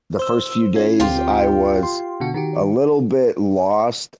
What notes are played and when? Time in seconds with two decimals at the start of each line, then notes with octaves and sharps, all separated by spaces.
0.19 C5 E6
0.75 C#4 F4
1.00 D2 C4 F4 G4 G5 C6
1.83 C6
2.20 B2 D3 F#4
2.34 D#3 F#4 G4